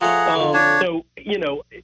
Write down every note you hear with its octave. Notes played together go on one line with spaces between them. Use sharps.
F3 A3 G#4 C#5 F#5 A#5
F2 D3
D4 C#5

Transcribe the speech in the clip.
Um, so, you know,